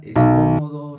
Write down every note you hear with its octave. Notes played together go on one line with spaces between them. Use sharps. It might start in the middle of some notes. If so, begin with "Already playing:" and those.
B1